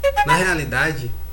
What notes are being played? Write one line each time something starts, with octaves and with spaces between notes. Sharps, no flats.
C#5
G#5
B5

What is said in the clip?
Na realidade,